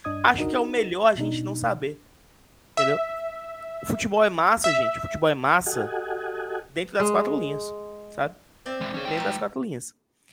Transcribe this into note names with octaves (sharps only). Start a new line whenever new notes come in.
G2 D4 D#5 D#6 G#6
D4 D#4 F#4 A#4 D#5
B2 D4 D#4
E5
E5
F#4 G4 A4 D#5 F#5 G#5
G#3
C4 D5 E5
E3 G#3
C#4 G#4
G#3 G5
D#3 E3